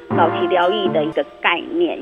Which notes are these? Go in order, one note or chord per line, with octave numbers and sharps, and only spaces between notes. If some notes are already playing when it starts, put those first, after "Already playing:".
A2 G3 D4 F4
D3 A3